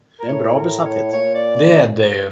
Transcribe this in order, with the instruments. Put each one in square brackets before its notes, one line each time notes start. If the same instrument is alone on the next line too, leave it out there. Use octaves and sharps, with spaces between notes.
[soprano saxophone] A#4
[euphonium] A2 [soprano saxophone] C#5
[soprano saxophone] C#5
A#4
C#5
[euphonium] A#2 [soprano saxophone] C#5
[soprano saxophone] D5
D5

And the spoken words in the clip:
Det är en bra besatthet. det är det ju